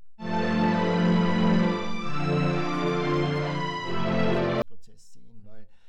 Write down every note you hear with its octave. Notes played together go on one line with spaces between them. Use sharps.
G2 F3 A3 A5
B5
D6
F2 D3 F3 E6
D6
C6
B5
E2 C3 F3 A3 E5
D5